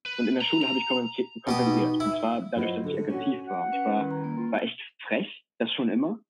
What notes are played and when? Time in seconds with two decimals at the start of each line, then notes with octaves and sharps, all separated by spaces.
0.06 B4
0.41 A#5
0.62 A#5
1.47 B2 G4 D#6
1.66 D#4
2.00 E4
2.56 F#3 E4 F4 C5 D#5
2.84 D3 A4
3.09 C#4 D4 F#4
3.47 F#5
3.72 C#4 B4
3.96 D#3 G3 E4
4.11 A#5
4.24 A#3
4.38 F4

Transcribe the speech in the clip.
und in der Schule habe ich kompensiert und zwar dadurch, dass ich aggressiv war. Ich war war echt frech, das schon immer.